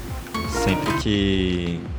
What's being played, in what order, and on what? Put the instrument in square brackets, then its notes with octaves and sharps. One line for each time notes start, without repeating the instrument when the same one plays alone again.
[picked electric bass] E2 A3 [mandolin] C#6
[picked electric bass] G#1 D4 [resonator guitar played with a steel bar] F4 A#4 F5
[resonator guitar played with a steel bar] D3 D#4 [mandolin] A#4
[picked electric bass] C#2 B2 D3 [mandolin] D#4 C6 G6 [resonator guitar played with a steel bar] E4